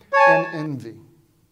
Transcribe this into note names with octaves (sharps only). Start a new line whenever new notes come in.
C#5 G#5 A5